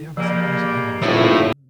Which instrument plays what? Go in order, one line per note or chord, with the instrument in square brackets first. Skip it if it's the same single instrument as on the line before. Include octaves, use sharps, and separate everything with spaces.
[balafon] F3 [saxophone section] G3 G#3 A#3
[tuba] D#1 [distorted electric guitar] A2 [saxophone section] A#3 C4 E4